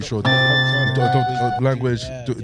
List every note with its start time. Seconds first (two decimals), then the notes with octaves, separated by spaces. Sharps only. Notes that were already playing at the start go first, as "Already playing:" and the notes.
0.25 C3 A6
1.00 F#5